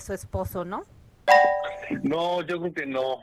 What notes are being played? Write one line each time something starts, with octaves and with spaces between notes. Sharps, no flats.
D5 F#5 G5 B5 A#6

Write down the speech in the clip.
su esposo, no? No, yo creo que no.